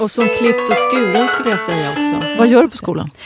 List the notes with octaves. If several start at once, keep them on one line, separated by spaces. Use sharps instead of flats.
B3 A4
B3
C#5
B3 F5
D5
G#4 F5
F#5
A3
F#6
F6
A3
F#6
G#4
D4
D4